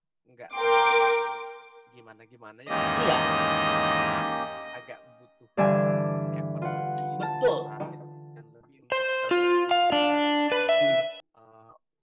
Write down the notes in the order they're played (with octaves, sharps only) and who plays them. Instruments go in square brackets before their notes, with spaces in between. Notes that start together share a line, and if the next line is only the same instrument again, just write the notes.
[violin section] A#4 G5 C6 D6
[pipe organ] E2 G#2 D#3 [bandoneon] A#3 C#4 G4 [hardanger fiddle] D#5
[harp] G2 D3 E3 D5 E5 G#5
F4 B4 F#5
A5
[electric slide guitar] C5
F4
F5
D4
B4
E5